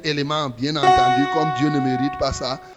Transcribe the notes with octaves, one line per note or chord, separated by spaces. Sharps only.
F#4 F#5